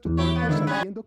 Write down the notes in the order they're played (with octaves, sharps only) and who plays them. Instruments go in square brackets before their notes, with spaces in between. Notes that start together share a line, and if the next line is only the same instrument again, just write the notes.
[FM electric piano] E2
[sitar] E4 G4 C#5
A#3 B3
[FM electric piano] G#2 D3 D#3 [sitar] E4
[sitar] G3 C#4 F#4 [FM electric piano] B4